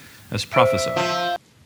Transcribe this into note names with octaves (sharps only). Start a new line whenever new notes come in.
C5 E5 D7
F3